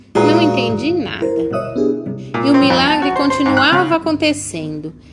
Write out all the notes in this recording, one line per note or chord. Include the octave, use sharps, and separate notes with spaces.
A#2 G#3 E4 F#4 G#4 B4 A#5
E4 A#4 C5
C#5 D#5 E5 D#6 E6 F#6
B3 D4 E4 G4 G#4
A#2
C4
F2
A5
F#4
C5
C5
G#2
F#6
C#3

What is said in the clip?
não entendi nada. E o milagre continuava acontecendo.